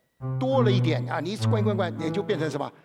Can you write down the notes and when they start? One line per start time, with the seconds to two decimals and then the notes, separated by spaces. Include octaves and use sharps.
0.21 C3
0.50 B2
1.39 A2
1.98 E3
2.27 C3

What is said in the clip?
多了一点啊，你一关关关，你就变成什么？